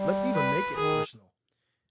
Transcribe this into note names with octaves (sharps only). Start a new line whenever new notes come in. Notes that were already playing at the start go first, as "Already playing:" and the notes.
Already playing: G3
B4
D#3 G#4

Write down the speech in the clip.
Let's even make it personal.